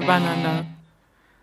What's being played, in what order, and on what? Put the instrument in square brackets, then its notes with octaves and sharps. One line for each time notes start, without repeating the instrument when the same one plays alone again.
[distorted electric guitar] F2 [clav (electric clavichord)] C#3